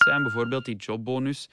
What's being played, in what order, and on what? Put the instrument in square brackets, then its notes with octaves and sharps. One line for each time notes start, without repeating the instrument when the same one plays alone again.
[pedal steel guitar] F6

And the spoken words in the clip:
zijn. Bijvoorbeeld die jobbonus.